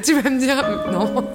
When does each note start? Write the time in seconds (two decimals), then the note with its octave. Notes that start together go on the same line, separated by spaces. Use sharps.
0.62 E3 A3 D4 D#5 D6 D#6
0.85 G#3 B3 C#4 G#4 C#5
1.05 C#5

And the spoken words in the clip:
tu vas me dire euh, non.